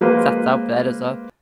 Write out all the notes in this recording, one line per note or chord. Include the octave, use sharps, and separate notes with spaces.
G#3 A#3 B4 C5 F5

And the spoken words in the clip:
sette seg oppi der og så